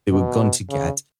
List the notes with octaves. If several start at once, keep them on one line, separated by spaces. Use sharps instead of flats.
B2
C#3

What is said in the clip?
They were going to get